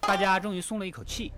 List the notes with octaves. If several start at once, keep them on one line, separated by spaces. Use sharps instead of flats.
G#4
F4
G4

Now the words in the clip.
大家终于松了一口气。